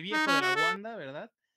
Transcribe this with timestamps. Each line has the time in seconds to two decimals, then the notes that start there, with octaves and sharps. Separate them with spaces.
0.12 D#4
0.27 C#4
0.41 F#4
0.56 A4